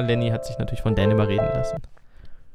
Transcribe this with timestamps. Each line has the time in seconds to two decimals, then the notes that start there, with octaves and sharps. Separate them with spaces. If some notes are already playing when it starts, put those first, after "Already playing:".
Already playing: E5
0.10 D5
0.16 C5
0.89 A4
1.00 C5
1.05 A4
1.22 C5
1.38 E5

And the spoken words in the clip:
Lenny hat sich natürlich von Dan überreden lassen.